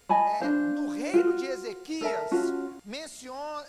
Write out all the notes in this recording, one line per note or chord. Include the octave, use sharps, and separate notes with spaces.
D#5 G#5 A5 B5
D4 D#4 C5 F5
F4 F#4
A4 A#4 E5 A5
C#4 F4 F#4